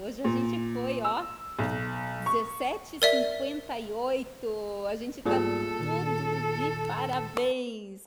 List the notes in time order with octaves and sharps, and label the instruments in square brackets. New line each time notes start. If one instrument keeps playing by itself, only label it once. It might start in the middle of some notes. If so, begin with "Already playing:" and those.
[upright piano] A#2
E6
B1
C#6
[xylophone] A#4 D5 E5
[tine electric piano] G#2 G3 B3 [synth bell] A#3 F4 G#4 [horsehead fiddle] A4
[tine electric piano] A#2 D#3